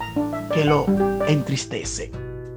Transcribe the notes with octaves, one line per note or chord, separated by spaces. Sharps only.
A#5
D4
E5
D5
F#5
G3
G4
D5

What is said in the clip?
que lo entristecen,